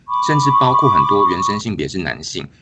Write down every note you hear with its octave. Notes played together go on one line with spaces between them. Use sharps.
B5 C#6 D6